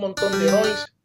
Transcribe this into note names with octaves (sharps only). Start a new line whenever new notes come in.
D4
G3
G4
D4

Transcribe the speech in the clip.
montón de noise.